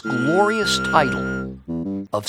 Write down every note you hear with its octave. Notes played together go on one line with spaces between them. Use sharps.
A2 F6
C2
E2
G2